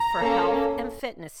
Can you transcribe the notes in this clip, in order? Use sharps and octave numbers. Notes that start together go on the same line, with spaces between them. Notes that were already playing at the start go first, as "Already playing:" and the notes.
Already playing: A#5
A#3 C#4 A4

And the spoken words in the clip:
for health and fitness